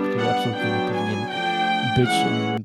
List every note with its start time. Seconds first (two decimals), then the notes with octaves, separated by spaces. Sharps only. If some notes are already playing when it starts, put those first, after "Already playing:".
Already playing: G3 B3 D4
0.18 F#5
0.56 F#3 B3 D4 G5
0.94 G#5
1.30 F3 A3 D4 G5
2.05 E3 G#3 C#4 F#5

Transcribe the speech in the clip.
który absolutnie nie powinien być, mm,